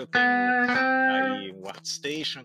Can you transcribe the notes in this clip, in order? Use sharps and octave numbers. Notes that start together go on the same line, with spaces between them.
B3
B3
C4